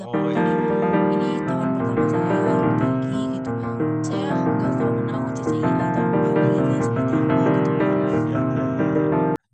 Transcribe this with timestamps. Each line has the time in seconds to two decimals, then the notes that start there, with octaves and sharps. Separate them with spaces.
0.13 D#3 G3
0.35 F3 A#3
0.59 A#3
0.70 G3
0.82 F3
0.93 D#3 G3
1.47 C3 F3
1.63 C3
1.80 A#2
1.97 A#2 D#3
2.13 F3 A#3
2.30 D#3 G3
2.46 C3 F3
2.63 A#2 D#3
2.81 C3
3.13 C3
3.46 A#2
3.63 A#2
3.80 A#2 D#3
4.13 D#3 G3
4.30 C3 F3
4.46 A#2 D#3
4.63 C3
4.80 A#2
5.13 C3
5.46 A#2 D#3
5.63 C3 F3
5.79 C3 F3
5.96 F3 A#3
6.13 D#3 G3
6.36 D#3 G3
6.58 C3
6.80 A#2
6.96 C3
7.12 A#2 D#3
7.29 C3 F3
7.46 D#3 G3
7.80 D#3 G3
8.13 A#2 D#3
8.35 C3
8.57 C3
8.79 D#3 G3
8.95 D#3 G3
9.12 C3 F3